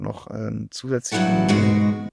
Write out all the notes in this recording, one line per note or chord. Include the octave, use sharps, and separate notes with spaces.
G2 F#3 C#4 E4 F#4 A4
G#2 B2 G#3 F#4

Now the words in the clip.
noch äh, einen zusätzlichen äh,